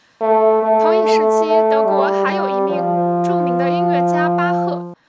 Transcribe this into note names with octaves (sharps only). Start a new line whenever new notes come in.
A3
A3
A3
A3
G3
G3
F3